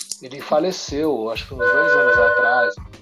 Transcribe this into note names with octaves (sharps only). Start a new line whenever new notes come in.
B4 D5 C6 F#6